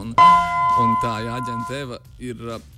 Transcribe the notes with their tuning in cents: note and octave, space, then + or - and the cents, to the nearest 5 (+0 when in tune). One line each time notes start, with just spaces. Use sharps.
F5 +0 B5 +45